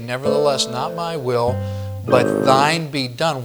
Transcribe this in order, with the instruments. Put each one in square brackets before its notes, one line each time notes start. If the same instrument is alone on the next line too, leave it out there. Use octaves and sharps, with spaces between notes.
[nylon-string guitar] A3 D5 [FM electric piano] B4 C5
[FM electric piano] G2 [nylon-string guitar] C4
[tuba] G#1 [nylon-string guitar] D3 D#3 C#5 [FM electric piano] D#6 G6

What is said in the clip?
Nevertheless, not my will, but thine be done.